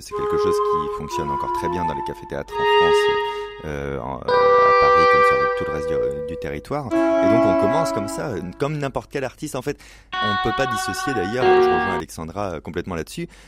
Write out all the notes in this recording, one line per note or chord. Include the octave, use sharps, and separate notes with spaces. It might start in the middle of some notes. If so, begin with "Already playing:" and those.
G#4 C6
F4 B5
A5
G#4 A#5
G4 B4
C#4 E4
F#4
A#3 F#4 G4